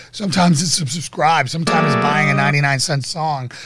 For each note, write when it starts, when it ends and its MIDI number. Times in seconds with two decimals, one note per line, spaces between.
1.67 2.12 54
1.67 2.12 57
1.67 2.12 58
1.67 2.12 68
1.67 2.12 74
1.67 2.12 76
2.13 2.51 55
2.13 2.51 75